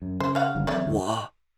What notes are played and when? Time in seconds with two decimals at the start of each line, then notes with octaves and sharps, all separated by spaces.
0.02 F#2
0.20 C#3 C5
0.35 C#4 F5 F#5
0.55 F#1 D3 G3
0.67 E3 F#3 A3 C4 C#5 D5
0.86 E2 G2 D3